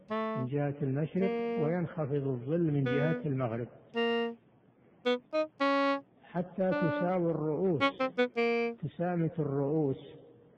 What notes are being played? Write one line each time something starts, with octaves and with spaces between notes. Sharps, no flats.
A3
A#3
B3
A#3
B3
D#4
C#4
D4
C#4
C4
B3
A#3